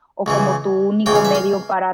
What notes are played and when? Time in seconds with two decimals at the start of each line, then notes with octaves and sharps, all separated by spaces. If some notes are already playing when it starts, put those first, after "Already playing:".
0.26 C#2 C#3 E3
1.06 C#2 C#3 E3 G5
1.15 F5
1.25 E5
1.35 F5